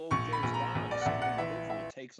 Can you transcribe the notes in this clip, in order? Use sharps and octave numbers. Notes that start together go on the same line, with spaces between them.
A#1 C#6
B5
A#1
A#5
A#1
D5
F#5
A#1 E5
F#5
E3 E5
E5